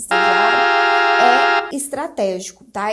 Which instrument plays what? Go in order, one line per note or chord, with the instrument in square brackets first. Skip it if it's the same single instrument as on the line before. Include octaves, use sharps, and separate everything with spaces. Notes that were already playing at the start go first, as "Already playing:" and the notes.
[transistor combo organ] F4 G4 G#4 F5 A#5 E6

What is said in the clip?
estagiário é estratégico, tá?